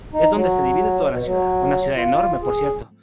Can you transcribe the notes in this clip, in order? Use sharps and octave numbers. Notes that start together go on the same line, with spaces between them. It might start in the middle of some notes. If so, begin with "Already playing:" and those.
D#4
F#3
B2
F#3
F4
G#4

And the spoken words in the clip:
es donde se divide toda la ciudad. Una ciudad enorme, por cierto.